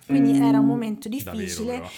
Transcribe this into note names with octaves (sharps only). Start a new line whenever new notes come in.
C#3